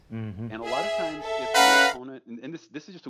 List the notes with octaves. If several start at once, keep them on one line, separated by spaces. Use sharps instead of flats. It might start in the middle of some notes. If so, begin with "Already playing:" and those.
G#4 E5
A4 E5
C#4 B4 F5 F#5 A#5 B5